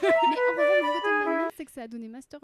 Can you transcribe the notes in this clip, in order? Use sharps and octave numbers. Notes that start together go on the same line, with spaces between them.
E5
A#5
B4
D5
B5
G#4
E4